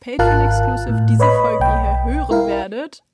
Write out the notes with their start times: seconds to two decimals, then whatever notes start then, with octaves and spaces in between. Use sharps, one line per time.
0.19 G#1 F4 A#4 F5 A5 F#6
0.89 A2
1.20 B4 C#5 D#5 B5
1.60 B1 G5
2.31 E4 A#4 F5